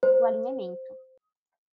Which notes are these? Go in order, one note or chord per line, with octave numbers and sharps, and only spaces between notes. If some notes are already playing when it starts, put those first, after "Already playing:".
C5